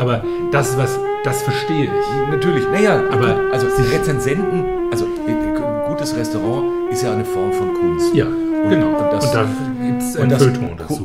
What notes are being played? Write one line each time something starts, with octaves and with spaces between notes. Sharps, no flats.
F4
G4
G#4
G#4
G4
F#4
F4
D#4
D4
D#4
F4
F#4
F#4
F4
E4
D#4
D4
C4
B3
B3